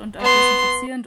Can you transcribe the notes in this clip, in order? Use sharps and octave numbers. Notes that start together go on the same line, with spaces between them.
B3 C6